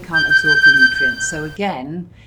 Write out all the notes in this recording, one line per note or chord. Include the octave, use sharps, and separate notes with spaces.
G6
G6
G6
G6
G6